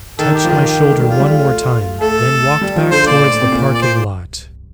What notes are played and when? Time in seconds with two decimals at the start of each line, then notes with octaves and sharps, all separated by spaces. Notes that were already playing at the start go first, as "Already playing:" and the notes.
0.19 D#3 A4
0.35 G4
0.45 F3
0.49 D#3 F4
0.65 G4
0.90 A3
0.99 G3
1.09 F3 F4
1.20 G3
1.25 A3 F4
1.40 A3
2.01 A3 A4
2.61 G3
2.76 F3
2.91 D3 C5
3.07 A#2 D5
3.22 A2
3.41 C3
3.52 A#2
3.74 D5
3.82 C5